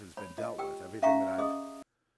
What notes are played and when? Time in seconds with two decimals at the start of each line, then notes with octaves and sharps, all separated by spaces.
0.17 C#5 B5
0.38 F4 D#5
0.58 G4 G5 E6
1.02 C#4 E5 F5 G5 A#5 C#6
1.38 G#4 D#5 C6 D#6